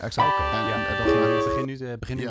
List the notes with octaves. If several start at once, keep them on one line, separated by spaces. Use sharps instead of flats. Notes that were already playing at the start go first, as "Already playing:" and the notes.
G4 D5 A5 B5
E4 G#4 C#5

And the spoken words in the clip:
Exact. Oké, okay. ja, dat begin, maakt nu, het, begin nu, begin nu ja.